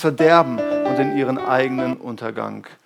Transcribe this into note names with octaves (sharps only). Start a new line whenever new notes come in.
E4
D4
D4
G4
G4
F#4
E4